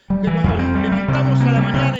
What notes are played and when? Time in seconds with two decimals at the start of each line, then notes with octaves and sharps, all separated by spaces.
0.10 G3
0.27 E3
0.44 F2
0.59 C4
0.75 G3
0.92 G3
1.08 C3
1.25 C3
1.40 A#3
1.57 G3
1.73 C3